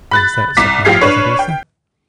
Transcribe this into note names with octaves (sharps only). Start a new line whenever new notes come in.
B5 F#6 A6
C2 D6 B6
A1 F3 G4 F6 G#6 C7
D4 B4 C#5
G5